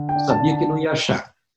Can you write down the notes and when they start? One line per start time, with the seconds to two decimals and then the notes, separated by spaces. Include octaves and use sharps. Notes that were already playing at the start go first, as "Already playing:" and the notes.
Already playing: D3
0.09 G5
0.16 D4
0.30 A5
0.45 D3
0.52 A5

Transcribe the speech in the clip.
sabia que não ia achar.